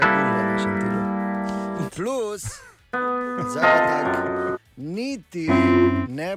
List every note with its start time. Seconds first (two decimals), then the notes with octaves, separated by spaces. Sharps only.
0.02 G3 A#3 E4 A4 B4
2.93 B3
3.62 C3 F4 A4 D#5
4.05 F#2
5.48 F#2 C4 C#4 E4 F4